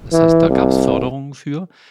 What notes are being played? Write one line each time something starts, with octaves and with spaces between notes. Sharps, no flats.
E3
C2